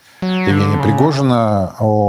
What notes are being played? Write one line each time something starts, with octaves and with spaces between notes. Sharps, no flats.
F#3
D3
C#3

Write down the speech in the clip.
Евгения Пригожина